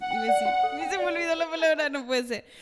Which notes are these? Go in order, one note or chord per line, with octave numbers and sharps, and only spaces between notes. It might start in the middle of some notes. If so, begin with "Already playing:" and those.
Already playing: F#5
G5
D5
F#4
A4
G5
D5
F#4